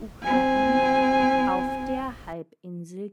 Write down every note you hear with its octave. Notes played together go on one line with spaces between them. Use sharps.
C4 G#5